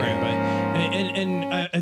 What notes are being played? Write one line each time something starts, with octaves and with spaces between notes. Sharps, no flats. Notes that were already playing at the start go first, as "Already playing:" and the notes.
Already playing: G#2 F3 A#3 C#4
C#4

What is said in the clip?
right. Yeah. But and and uh,